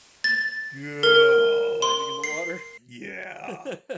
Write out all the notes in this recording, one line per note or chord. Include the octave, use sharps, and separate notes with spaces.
A6
A#4
C6
C7